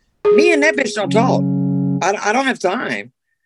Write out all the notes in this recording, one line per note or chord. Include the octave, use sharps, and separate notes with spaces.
G#4
C#3 F#3 C#4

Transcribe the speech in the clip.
Me and that bitch don't talk. I, I don't have time.